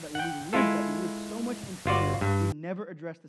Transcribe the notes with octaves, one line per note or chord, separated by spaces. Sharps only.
F#5 G5
G#3 E4 F4 A4
G1 F4 F#4 D5
G2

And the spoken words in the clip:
that when we live that, we live so much in fear, we never address the